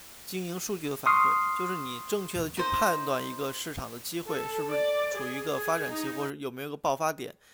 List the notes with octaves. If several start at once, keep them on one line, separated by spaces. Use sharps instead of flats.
C6 C#6 D#6 F6 C7
D#4 C5
A4
D5
G#4
G#4
D#4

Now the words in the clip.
经营数据的反馈，就是你正确的去判断一个市场的机会是不是处于一个发展期，或者有没有一个爆发点，